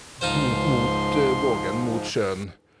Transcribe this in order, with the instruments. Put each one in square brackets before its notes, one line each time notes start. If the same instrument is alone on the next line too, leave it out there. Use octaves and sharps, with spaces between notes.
[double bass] C#2 [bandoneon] G#2 F3 [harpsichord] D#4 F4 C5 [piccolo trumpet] C6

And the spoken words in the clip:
mot, Vågen, mot sjøen,